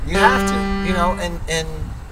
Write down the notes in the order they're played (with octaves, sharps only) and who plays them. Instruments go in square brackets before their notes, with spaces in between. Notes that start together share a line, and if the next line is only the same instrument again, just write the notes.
[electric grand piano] G3